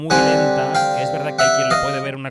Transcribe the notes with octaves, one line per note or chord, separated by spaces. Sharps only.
D3 G3 C4 F#5 G#5
F5 G5
E5 F#5
D#5 F5